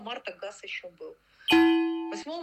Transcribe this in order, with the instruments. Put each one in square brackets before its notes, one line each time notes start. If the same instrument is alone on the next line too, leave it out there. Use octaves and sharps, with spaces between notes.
[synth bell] E4 F#5 A5 D#7 F#7 G7